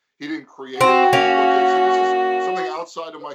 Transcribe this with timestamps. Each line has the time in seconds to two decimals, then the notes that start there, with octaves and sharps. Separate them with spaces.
0.81 C4 F#4
1.13 A#3 C#4